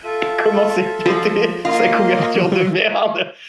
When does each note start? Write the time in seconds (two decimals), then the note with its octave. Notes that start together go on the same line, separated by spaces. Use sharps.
0.04 F4 A4 E5
1.06 F3
1.65 A#3 F4 D#5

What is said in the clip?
comment, c'est pété sa couverture de merde?